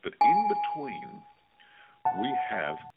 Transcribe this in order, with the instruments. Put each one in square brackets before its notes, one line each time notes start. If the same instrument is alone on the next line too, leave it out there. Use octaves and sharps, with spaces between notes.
[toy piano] G#5
[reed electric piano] F#5 A5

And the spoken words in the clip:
But in between, we have